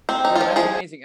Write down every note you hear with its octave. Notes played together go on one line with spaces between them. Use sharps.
C4
D#4
F4
F3
F3 G#4